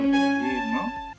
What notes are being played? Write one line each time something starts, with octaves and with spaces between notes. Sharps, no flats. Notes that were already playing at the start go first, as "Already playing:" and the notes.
Already playing: C#4
G#5
A5